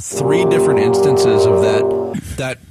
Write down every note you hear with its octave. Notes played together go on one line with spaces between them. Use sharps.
F#2 A#2 G4